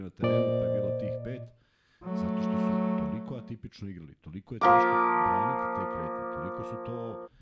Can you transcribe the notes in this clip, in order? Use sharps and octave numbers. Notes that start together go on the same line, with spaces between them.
A#2 C5 D5 D#5
F#3 A3
F3 A#3 D6